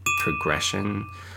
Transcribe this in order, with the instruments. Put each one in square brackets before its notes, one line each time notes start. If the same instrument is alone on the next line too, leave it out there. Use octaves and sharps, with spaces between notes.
[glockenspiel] D6 D#7 E7